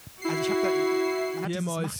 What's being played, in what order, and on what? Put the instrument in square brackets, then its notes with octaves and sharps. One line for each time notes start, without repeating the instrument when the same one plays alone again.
[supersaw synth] E4 C7 [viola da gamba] F#4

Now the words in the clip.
also ich habe da, man hat Hier, dieses Mäuschen.